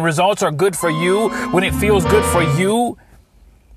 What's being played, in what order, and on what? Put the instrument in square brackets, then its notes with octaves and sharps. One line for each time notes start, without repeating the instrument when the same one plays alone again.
[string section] A3 B3 C#5 [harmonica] C6
[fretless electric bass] D#2 D3 D4 [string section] A#3 C4
[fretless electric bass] E2 E3 [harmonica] B3 A#4 D5
[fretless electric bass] C#3